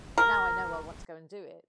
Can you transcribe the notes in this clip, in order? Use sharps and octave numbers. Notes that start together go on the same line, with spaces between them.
A#4